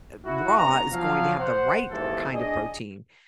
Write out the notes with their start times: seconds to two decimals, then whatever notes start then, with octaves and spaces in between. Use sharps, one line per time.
0.25 E4 F#4
0.57 G#2 B3 D4 A#5
0.92 F3 F#3 F5
1.39 C5 F#5
1.91 D#2 G#2 B2 E3 C4 A4
2.33 D4 G#4 D5 D#5